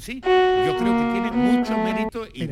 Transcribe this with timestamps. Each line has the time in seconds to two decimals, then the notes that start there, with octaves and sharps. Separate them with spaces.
0.25 F#4
0.77 A#3
1.35 B3
1.66 A3